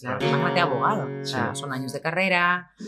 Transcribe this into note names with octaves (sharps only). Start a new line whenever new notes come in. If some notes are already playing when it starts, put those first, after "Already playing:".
C#3 F#3 A#3 F5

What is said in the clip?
claro. Imagínate abogado. O sea, Sí. son años de carrera,